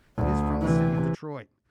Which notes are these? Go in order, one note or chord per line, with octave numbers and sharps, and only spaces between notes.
D2
C3 E3